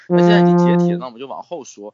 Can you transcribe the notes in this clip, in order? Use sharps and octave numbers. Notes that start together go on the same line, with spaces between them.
F3